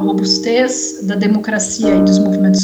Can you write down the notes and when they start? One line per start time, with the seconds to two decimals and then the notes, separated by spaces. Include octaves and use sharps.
0.01 D#4 G4 A#4
1.83 D4 G4 A#4 D#5